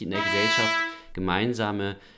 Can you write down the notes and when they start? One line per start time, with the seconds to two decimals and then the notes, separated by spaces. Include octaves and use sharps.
0.15 E4